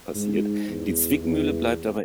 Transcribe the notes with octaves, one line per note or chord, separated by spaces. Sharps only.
G#2
E2
E2